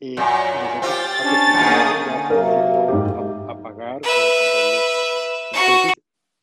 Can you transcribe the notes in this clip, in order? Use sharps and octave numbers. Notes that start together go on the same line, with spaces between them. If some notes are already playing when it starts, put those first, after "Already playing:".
F#2 A#2
C4 F4 G4 A6
C#4 D4
F#2 D#3 A#3 G#4 D#6
D3 C#4
C3 F#3 A#3 A#4
G#2 G4
B4 E5
F#4 C#6